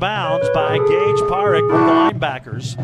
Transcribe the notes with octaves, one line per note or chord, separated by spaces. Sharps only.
C#5
B4
G#4
G#4
A4
G#4
G#4
A3 D4 E4 F#4